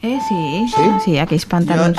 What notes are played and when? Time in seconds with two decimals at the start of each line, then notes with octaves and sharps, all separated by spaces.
0.16 A5
0.73 A4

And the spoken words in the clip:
Eh, sí, Sí? sí, aquells Jo pantalons.